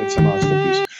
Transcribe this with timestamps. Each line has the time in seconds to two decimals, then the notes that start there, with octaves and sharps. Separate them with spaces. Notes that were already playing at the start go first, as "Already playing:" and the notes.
Already playing: G4
0.18 D#3
0.42 D3